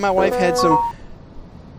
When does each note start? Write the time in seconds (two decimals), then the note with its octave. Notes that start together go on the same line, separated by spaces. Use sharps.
0.17 F2
0.31 B3
0.58 C#6
0.71 A#5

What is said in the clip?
my wife had some